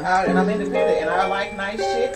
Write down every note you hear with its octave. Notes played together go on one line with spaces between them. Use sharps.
F#3 C#4 G#4 A4
A#4 D#5 G#5
D7
G4 C#5 G5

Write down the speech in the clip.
I, and I'm independent, and I like nice shit.